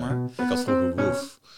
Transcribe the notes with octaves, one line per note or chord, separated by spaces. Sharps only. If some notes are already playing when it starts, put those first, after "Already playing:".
B2
B3 B4
C4 C5
B2 C#4 C#5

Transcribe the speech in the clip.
maar. Ik had vroeger Woef,